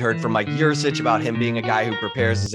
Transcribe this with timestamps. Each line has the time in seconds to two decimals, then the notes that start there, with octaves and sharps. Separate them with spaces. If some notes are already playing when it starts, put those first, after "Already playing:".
0.11 E3
0.47 D3
0.91 D#3
1.35 A#2
1.64 F#4
1.92 A#4
2.19 G2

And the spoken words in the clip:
heard from Mike Yurcich about him being a guy who prepares as